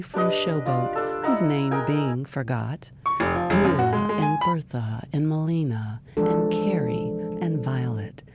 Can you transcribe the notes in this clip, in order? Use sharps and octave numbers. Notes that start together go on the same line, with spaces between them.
D4 G4 B4 D#5
F4 D5
D4 A4
E4 D#5 F#5 A#5
G#4 A#4 G5 G#5
C#6
F1
F3
E1
F#2
F#4
G#3
G#3
G#5
B5
E3 F3 G#3 D4 A4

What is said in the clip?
from Showboat whose name Bing forgot, Beulah and Bertha and Malena and Carrie and Violet